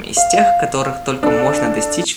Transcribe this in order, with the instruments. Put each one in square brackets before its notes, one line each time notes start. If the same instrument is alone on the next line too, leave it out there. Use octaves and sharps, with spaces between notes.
[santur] F5
[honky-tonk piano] D4 A4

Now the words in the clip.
из тех, которых только можно достичь